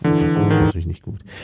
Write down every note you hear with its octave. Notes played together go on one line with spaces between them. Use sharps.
D3 E3
G#2
D#3